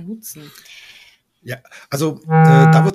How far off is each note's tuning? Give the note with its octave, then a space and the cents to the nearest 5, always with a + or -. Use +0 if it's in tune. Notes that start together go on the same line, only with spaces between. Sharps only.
D#3 +45